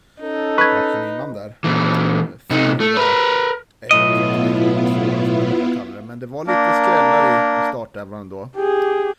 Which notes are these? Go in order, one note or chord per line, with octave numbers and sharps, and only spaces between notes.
C#4 D#4 A4
B4 C#6 G#6
A#2 E3
C3 D#4
A3
A#4 B4
B1 A2 B3 E4 F4 D#5
A#3 D4 A#4
G4 G#4